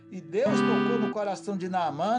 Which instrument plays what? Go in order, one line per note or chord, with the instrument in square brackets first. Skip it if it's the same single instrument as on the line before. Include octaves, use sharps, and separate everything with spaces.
[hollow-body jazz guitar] C#3 G#3 [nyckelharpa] B3 G4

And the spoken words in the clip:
E Deus tocou no coração de Naamã.